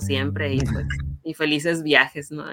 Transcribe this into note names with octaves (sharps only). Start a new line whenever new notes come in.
G2
E1 C#2 C#3